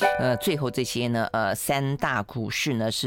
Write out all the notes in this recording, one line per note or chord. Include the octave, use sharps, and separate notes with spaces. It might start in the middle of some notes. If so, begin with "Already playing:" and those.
B4 D5 F#5 G5